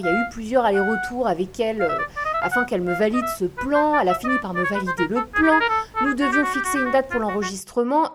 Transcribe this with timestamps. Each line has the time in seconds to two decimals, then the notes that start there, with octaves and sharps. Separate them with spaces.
0.04 F5
0.75 F#5
1.80 F5
1.89 E5
1.99 D5
2.16 D5
2.25 D#5
2.34 E5
2.42 F5
2.52 F#5
2.87 F5
3.14 D#5
3.22 E5
3.58 B4
3.75 C5
3.93 D5
4.10 E5
4.24 D#5
4.28 D5
4.55 D5
4.64 C#5
4.75 B4
4.87 C5
4.99 A#4
5.16 A4
5.34 G#4
5.43 G4
5.51 G#4
5.60 A#4
5.69 A4
5.96 A4
6.05 G#4
6.22 F#4
6.33 G4
6.43 F#4
6.54 G4
6.64 F#4
6.75 G4
6.85 F#4
7.11 F4
7.29 F#4
7.42 F#4